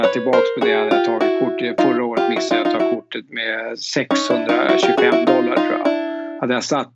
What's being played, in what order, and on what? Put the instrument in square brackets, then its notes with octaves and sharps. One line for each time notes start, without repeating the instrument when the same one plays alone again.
[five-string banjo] B4 C#5
A#4 C5
F#4 G#4
F4 G4
E4 F#4
D#4 F4
F4 G4
E4 F#4
D#4 F4
D#4 F4
E4 F#4
C#4 D#4
D4 E4
D#4 F4
E4 F#4
F4 G4
F#4 G#4
E4 F#4
D#4 F4
D#4 F4
D4 E4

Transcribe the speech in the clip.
jag tillbaks på det hade jag tagit kort. Förra året missade jag att ta kortet med 625 dollar tror jag. Hade jag satt